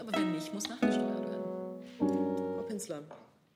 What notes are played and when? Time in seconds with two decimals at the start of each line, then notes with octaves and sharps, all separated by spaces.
0.14 D#4 E5
0.83 F#3 G#3 B3 E5
2.00 G2 F#3 C#4 A#4